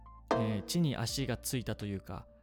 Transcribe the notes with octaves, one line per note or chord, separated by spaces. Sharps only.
E3 A#3 C5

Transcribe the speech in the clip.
えー地に足がついたというか、